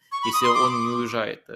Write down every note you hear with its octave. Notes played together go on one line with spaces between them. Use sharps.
C#6
B5
D#6
C6
D6